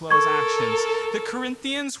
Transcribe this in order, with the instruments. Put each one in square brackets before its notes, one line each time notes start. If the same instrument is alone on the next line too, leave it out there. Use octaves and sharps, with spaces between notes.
[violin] A4 A#4 [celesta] C#6 G#6